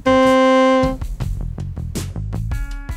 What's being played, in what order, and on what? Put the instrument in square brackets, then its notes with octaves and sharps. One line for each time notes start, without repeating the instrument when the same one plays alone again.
[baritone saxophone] C4